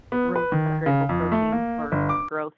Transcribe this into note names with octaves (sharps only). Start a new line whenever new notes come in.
B3
B4
D#3
C#3
F2
A3
A#3
G1
D6